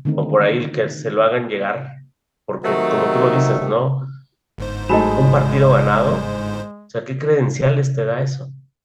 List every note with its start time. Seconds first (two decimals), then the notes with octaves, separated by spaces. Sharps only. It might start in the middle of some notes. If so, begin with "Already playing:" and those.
0.05 D3 D#3 A3 C4 D#4
2.64 C3 D#3 F#3 A3
4.58 G1 G#2 C5
4.89 F#3 G#3 A3 D#4 G#4 B5 E7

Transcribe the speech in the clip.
O por ahí que se lo hagan llegar, porque como tú lo dices, ¿no? Un partido ganado, o sea, ¿qué credenciales te da eso?